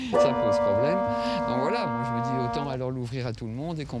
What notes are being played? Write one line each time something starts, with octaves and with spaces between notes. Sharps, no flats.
A#3 B3 B4 D5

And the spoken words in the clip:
ça pose problème. Donc voilà, moi je me dis autant alors l'ouvrir à tout le monde et qu'on